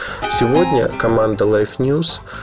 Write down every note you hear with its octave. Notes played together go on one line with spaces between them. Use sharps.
F#4 G#4 F#5 G5
C4 G#5 A#5
C3 G3